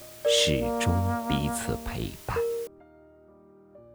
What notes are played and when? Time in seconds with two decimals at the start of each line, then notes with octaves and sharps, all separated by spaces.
0.25 A#4 D5
0.58 A#3
2.36 A#4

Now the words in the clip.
始终彼此陪伴。